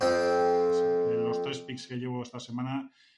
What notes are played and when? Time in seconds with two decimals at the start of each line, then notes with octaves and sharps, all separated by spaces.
0.01 F2 C4 G5